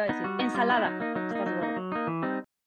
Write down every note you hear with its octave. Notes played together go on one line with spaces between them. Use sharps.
B3 D#4
G3 F#4
B3 D#4
G3 F4
B3 D#4
E4
F#3 D#4
A#3 D#4
F#3 D#4
A#3 D#4
F#3 D#4
A#3 D#4
F#3
A#3 D#4
E3
G3 C4 D#4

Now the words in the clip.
va a decir, ensalada, porque estás gorda.